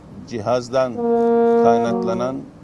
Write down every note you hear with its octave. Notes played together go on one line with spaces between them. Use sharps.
A#3
F#3